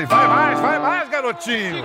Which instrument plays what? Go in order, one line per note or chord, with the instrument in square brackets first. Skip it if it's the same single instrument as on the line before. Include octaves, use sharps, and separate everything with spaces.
[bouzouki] B2 E4 E5 [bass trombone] D3 [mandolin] D#4 G4 [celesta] D6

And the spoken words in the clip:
E vai mais, vai mais, garotinho!